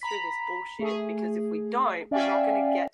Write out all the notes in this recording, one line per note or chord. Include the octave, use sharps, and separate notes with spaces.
A#5 B5 B6
A3 G#4
C#4 D5 E5 F5 G5 G#5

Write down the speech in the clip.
through this bullshit because if we don't, we're not going to get